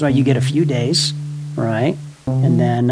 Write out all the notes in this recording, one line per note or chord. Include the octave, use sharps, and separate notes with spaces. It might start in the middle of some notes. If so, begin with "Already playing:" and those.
B2
C3
D3
C3
E3